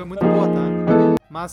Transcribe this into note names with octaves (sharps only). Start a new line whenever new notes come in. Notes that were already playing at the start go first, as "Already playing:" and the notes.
F3 A#3 D#4 G#4
E3 G#3 B3 E4 A4